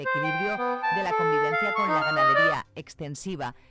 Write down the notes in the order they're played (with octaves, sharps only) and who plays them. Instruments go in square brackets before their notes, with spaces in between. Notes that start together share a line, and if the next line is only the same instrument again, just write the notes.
[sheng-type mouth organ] C5
G5
B3
A5
A4
F5
C#6
D#4
F6
D#5
D5